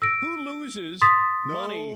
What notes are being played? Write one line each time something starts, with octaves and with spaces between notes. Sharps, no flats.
E6 A#6 D7
C6 D#6 A6 B6